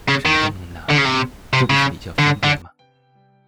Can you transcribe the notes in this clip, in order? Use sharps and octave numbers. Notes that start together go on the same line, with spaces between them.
C#3
D#3
D3
C#3
C3
C3
C#3
D3
D3